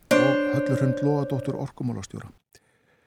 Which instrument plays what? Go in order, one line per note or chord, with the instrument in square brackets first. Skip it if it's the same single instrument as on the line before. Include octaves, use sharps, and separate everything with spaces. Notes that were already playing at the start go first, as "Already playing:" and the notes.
[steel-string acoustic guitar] D4 C5 C#5